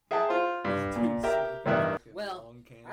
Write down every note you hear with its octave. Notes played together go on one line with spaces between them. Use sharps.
G#4 E5 F#5 G5 A5
F4 C5
G2
A#2
G4 A#4 E5 G5 A#5
A1 G2 D#3 E5 F#6